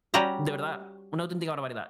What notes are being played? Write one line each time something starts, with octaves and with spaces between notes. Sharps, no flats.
G3 C#4 F#4 G4 A#5